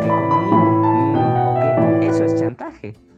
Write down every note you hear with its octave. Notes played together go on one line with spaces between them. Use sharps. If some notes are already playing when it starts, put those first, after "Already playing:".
Already playing: A2 E3 D5
B5
B5
A2 E3 B5
A5
B2 G5
F#5
E5
A2 E3 D5
B4